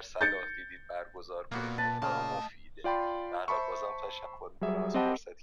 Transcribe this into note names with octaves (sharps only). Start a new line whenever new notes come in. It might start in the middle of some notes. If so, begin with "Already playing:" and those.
G6 A6 C#7
A#2 A#3 B3 F#4
B4 A5
A#2 C#3 A3 D#5 F5 G5 A5
F4 D5 G5 B5 C6
C5 E5 A5 B5 C#6
F#3 G3 G#4 E5
C4 G4 D#5 F#5 A5 B5